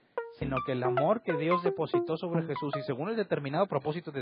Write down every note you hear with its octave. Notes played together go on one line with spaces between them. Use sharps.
A#4
B1
D6
F#4
E5
B4
C6
G4
F4
E3
B5
D#5